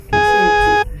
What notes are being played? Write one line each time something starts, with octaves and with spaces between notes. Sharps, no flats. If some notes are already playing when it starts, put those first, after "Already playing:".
G#4